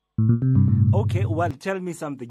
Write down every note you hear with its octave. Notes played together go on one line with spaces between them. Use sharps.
A2
A#2
C3
G2
A2